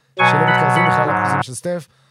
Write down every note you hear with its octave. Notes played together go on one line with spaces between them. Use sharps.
B2 F#3 G#5 C#6
F#5 B5
F#5 B5
G#2 F#3